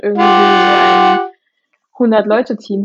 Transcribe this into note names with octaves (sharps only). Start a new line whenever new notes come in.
F4 G4 F#5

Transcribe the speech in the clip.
irgendwie so ein 100-Leute-Team